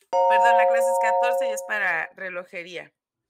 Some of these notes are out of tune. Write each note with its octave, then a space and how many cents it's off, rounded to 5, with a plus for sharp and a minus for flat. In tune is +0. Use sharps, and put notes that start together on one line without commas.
C#5 -45 F5 +45 A#5 -15